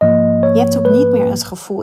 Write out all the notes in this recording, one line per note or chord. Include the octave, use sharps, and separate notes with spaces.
G#2 F3 A#3 D#5
C#5
B4